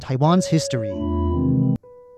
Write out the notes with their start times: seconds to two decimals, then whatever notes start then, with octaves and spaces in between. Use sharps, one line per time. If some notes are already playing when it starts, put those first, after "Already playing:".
0.25 C#5
0.91 E2 A3 D4 F4 B5
1.29 C3 D#3 E3 G#3 C4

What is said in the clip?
Taiwan's history.